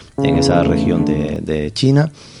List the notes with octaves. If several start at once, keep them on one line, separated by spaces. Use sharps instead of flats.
C#3
E2
E2
A3
D3
D3
D3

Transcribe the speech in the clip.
en esa región de China.